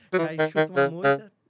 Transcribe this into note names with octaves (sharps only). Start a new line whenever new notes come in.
F#3
E3
D#3
D#3
C#3
C#3